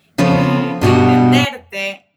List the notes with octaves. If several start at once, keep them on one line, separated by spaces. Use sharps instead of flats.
C#3 F3 B3 C4 A4 C#5
G2 B2 G3 F#4